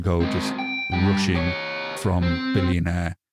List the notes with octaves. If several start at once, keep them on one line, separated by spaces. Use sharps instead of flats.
G#3 C4
G5
G2 G4
G4 C#5
C4